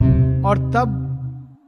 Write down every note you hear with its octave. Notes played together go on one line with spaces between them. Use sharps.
D#2 C3